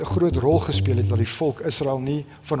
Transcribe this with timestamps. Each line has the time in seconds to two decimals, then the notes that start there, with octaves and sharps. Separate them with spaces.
0.11 G2
0.32 F2
0.52 G2
0.74 G2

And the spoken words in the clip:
'n groot rol gespeel het dat die volk Israel nie van